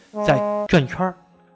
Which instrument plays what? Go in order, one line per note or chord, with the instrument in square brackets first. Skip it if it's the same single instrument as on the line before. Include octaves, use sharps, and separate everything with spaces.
[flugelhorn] G#3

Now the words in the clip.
在转圈儿，